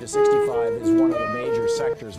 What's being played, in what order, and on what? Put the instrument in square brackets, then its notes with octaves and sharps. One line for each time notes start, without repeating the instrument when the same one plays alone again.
[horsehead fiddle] G#4
A#4
E4
D#5
A#4